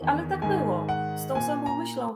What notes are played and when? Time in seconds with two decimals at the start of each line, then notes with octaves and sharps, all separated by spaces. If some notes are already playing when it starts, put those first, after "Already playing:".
Already playing: E2 D#3
0.42 G#2 D#3 G#5
0.89 F#5
1.35 A#2 G#5
1.66 A#5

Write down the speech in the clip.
ale tak było. Z tą samą myślą,